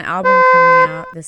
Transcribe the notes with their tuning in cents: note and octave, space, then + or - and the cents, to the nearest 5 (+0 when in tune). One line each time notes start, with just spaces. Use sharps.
C5 -35